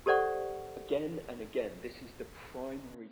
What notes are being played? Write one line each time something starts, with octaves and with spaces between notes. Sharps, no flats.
G4 A4 C5 D5 F#5 C#6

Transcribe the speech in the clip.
Again and again, this is the primary